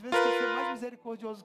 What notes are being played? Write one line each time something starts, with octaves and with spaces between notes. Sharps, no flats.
F4 A#4 B4